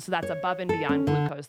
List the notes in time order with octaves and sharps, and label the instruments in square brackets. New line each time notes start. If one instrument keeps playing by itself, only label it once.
[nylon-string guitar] C#5
A4
C#4
D3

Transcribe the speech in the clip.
So that's above and beyond glucose.